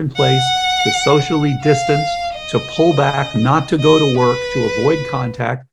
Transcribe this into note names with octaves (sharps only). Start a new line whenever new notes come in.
F#5
F5
D#5
D#5
B4